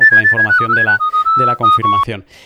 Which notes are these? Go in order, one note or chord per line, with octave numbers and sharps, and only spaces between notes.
A6
G#6
A6
G#6
F#6
D#6
E6
F#6
G#6
F#6
D#6
D#6
E6
D#6
C#6